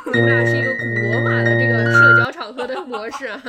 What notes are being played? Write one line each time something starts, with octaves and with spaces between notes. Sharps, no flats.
A#2 A#6
B6
A#6
B6
A#2 A#6
B6
A#6
B6
A#6
G#6
F#6
F6
F#6